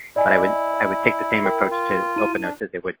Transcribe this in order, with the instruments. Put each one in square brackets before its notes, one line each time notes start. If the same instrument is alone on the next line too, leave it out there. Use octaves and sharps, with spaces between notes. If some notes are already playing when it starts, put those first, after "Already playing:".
[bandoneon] E4 [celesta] D5 D#5 G#5
[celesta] A#4 G5
[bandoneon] F4
[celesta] E4 F#4 D#7
[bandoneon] D4